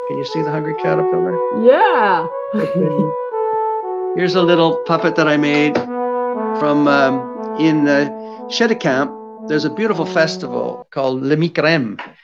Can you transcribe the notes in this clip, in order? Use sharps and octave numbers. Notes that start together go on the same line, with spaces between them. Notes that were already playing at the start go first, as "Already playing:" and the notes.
Already playing: B4
A4
F#4
B4
B4
C#5
B4
A4
F#4
B4
A4
B3
B3
A3
B3
A3
A3
B3
A3
A3
F#3
B3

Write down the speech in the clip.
Can you see the Hungry Caterpillar? Yeah. Here's a little puppet that I made from um, in uh, Cheticamp there's a beautiful festival called Le Mi-Carême,